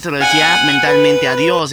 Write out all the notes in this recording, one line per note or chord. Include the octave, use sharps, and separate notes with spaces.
F#5 G#5
B4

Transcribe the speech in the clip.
se lo decía mentalmente a Dios